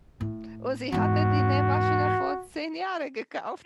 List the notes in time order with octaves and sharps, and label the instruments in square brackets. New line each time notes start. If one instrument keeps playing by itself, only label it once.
[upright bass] A2
[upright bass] E2 G#2 [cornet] F#4